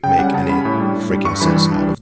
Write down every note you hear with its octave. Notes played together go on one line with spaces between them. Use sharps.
C#3 G5
G3 C#4 F#5
C#3 A5
G3 C#4 B5
A2
G3 D4
A2
G3 D4
G2 C#6
E3 G3 D4 B5
G2
E3 G3 D4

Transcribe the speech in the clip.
make any freaking sense out of